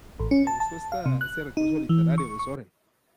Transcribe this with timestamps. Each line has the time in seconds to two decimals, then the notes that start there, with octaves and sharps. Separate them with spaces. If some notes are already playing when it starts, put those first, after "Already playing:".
0.19 A1
0.31 C#4
0.47 A5
0.60 A5
0.92 F5
1.06 C3
1.21 F#6
1.57 D#4
1.89 E3
2.18 C#6
2.39 C#6